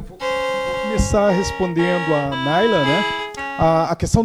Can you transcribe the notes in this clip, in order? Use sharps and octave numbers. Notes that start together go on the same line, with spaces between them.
C#4 C5
C#4
A#4
C#4 A#4
E4
G#4
C#4